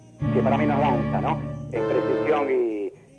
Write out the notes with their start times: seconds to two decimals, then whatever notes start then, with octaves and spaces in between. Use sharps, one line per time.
0.22 D2 A#2 D3 C#4 D5
1.76 A2 D#4 A4 C5